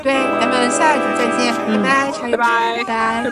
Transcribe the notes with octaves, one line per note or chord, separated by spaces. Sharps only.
B2 G#3 D4 E4 G4 G#4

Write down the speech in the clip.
对，咱们下一局再见，拜拜拜拜拜拜拜拜。